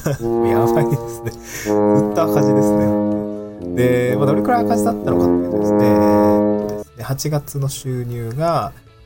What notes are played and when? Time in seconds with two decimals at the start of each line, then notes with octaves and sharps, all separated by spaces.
0.21 A#2
1.65 G#2
2.14 G#2
3.59 F2
4.07 G#2
4.55 G#2
5.03 F2
5.51 G#2